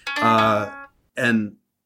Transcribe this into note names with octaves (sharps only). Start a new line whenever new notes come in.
C#4
D4
C#4